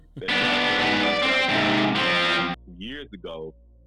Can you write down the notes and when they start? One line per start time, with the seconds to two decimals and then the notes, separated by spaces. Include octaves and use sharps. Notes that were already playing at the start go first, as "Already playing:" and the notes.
0.29 B3 D4
0.79 G#2 B3
1.03 D5
1.22 C4
1.49 G#2 C3
1.96 F3 C4